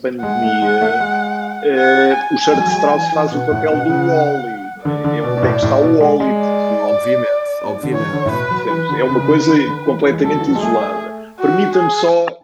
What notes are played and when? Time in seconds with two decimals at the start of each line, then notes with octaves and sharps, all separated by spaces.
0.23 G#3 F#5
0.43 A3
0.62 G#3
0.81 A3
1.00 G#3
1.77 F#5
2.16 G#5
2.50 G#3
2.54 F#3
2.66 F#3
2.73 G#3
2.93 E3
3.12 E3
3.31 B2 F#5
3.51 A2
3.70 B2
3.88 C#3
4.85 D3 D5
5.04 D3
5.23 B2
5.37 B2
5.42 A2
5.62 A2
5.81 B2
6.00 G#3
6.20 G#3
6.38 D5
7.83 D3
7.94 E3 C#5
8.13 D3
8.25 A2
8.31 B2 B4
8.51 F#3
8.70 E3 B4
8.89 D3
9.08 C#3
9.19 C#3
9.27 D3
9.47 D3
9.67 D3
9.86 E3
10.05 E3
10.14 G#3
10.24 F#3 A4
10.33 D3
10.40 E3
10.48 F#3
10.55 G#3
10.62 A3 G#4
11.40 F#4
11.78 G#4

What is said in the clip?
pandemia Uh, o Sherk Strauss faz o papel do Wally, não é? É onde é que está o Wally, porque... Obviamente, obviamente. Portanto, é uma coisa completamente isolada. Permita-me só